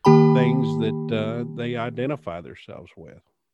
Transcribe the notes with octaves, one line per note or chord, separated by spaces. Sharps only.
D#3 A#3 G4 G5 A5 B5